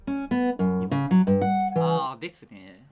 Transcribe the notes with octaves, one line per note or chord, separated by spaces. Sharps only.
C#4
B3
F#2
C#3
F#3
G2
F#5
E3